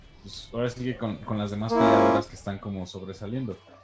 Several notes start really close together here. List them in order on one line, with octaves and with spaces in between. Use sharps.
A#3 E4 C#4 F4